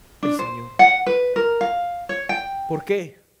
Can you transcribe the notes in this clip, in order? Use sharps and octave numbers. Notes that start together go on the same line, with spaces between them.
D4
C5
F#5
B4
A#4
F5
C#5
G5